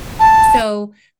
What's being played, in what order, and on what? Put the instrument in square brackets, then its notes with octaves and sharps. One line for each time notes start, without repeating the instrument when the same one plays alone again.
[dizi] A5